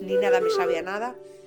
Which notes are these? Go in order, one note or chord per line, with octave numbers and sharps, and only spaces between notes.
B4
B4
A4
G4
B4